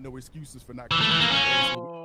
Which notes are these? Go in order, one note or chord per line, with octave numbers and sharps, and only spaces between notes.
E3
A3
E3
A#3
C#4